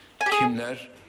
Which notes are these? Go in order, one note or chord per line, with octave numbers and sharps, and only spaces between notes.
G#5
G4
G#4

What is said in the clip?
kimler